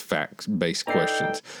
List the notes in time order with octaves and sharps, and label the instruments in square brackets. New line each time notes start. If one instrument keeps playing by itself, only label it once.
[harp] D#4 A4 [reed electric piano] B4 D5 D#5 [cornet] G5 [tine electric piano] A#5 C7